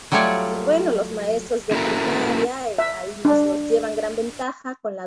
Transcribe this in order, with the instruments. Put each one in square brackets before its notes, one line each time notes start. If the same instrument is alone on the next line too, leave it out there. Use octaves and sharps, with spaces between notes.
[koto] F#3 G3 A3 F4 C#5 D5
[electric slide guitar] A#3 C#4 E4 F#4 A4 A#4
[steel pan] E5
D4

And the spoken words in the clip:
Y bueno, los maestros de primaria eh, ahí nos, nos llevan gran ventaja con la